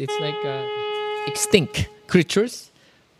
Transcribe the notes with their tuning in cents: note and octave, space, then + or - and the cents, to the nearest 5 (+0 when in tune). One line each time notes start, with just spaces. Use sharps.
G#4 +25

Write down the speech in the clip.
It's like uh, extinct creatures.